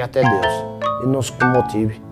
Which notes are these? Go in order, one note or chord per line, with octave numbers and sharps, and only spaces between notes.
F5 G5 A#5 C6 G#6
A4 C5 E5 A#5 A6 G7
D5 C#6 D#6
F#5 A5 D6 F#6 G6
G#5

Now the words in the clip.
até Deus e nos motive